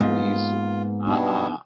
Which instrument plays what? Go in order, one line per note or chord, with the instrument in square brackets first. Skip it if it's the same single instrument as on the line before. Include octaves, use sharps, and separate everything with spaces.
[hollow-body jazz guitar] G#2 [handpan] A#3 B3 [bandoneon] F4
[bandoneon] G2 B2 [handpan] B3 D4 D#4